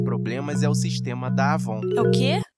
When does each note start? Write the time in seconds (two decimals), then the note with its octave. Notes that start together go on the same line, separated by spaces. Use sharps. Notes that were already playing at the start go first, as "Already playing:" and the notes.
Already playing: B2 F#3 F4 G#4
0.52 B2 F#3
1.26 B2 F#3
1.82 F#4
1.91 G#4
2.00 B2 F#3 F#4 A#4